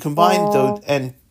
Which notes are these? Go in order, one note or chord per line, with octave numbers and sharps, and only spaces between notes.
G#3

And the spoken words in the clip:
combine those and